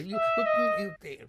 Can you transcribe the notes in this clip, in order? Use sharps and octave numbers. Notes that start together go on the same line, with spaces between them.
E5
D#5